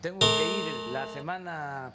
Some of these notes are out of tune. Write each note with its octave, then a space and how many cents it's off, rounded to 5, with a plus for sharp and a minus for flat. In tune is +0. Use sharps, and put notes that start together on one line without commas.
A3 -45 A#4 -20 D6 +15